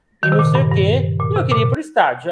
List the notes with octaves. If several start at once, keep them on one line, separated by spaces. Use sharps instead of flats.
D#3
C3
A#2
G2
G2
A#2
C3
A#2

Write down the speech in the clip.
e não sei o quê. E eu queria ir pro estádio.